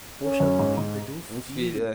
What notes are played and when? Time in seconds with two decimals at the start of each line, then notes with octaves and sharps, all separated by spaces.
0.22 C#4
0.40 F#2
0.59 G#2
0.78 G#2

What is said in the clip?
poxa vida, ele perdeu o filho. Um filho, é.